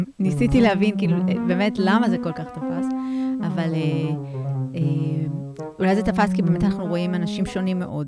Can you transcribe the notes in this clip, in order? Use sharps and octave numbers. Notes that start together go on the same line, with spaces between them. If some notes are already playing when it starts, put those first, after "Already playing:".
D3
C#3
C#3
G3
E3
F3
F#3
A#3
B3
G#3
A3
A#3
B3
B3
B3
C4
C4
G#3
F#3
F3
D#3
D3
C#3
D3
C#3
C3
C#3
C3
C#3
D#3
F#3
F#3
E3
F3
G3
G#3
B3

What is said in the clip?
ניסיתי להבין, כאילו, באמת, למה זה כל כך תפס, אבל אולי זה תפס כי באמת אנחנו רואים אנשים שונים מאוד.